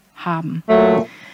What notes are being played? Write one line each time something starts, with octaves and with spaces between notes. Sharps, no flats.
A#2 F#3 A3